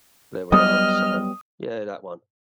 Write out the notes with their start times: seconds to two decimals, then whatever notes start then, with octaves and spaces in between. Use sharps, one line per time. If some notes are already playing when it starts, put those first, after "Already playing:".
0.52 F#3 G3 B3 D#5 D#6 F6